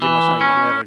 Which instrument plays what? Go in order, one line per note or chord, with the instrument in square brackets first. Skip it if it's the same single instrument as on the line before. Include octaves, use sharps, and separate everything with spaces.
[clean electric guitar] E3
C#4